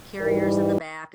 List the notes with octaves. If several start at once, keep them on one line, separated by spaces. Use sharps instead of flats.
G#2 E3 G3 A#4